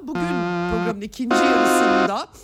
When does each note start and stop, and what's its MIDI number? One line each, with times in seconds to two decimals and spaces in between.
0.15 0.91 53
1.31 2.06 60
1.31 2.06 63
1.31 2.06 65
1.31 2.06 66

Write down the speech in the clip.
Bugün programın ikinci yarısında